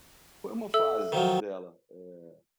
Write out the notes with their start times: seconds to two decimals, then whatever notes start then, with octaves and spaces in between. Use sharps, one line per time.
0.74 A4 E5 E6
1.12 D#3 F3 F#3